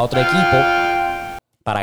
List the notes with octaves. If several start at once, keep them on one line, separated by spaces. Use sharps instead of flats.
F4 F5 G5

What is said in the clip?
otro equipo para